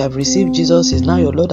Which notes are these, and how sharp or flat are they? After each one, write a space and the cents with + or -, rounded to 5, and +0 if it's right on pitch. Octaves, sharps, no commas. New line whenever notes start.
C4 -25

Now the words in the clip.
have received Jesus is now your Lord